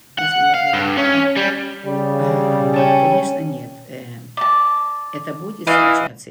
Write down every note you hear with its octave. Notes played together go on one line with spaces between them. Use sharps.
F#5
F5
G2
C#4
G3
C#3 G3
C#4 A4 E5 G5
D5 A5
E3 D#5 F5